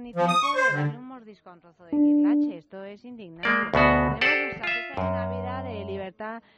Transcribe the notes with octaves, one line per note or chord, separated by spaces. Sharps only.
F3
D#6
C#6
C5
D3
D4
G#3 A#3 D5
D2 B2 B3 F#4
G4 A4 C5 D5 F#5
F4 E5
F#2